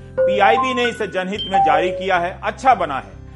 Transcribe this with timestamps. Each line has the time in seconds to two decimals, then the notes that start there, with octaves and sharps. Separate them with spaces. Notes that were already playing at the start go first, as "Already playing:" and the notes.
0.18 C5
0.41 G5
0.57 C6
0.85 F#6
1.39 G7
1.54 G5
1.73 C#5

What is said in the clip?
पीआईबी ने इसे जनहित में जारी किया है अच्छा बना है।